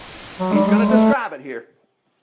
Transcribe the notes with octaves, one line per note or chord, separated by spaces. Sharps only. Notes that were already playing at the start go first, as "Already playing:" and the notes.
F#3
G#3
G3
G#3
A3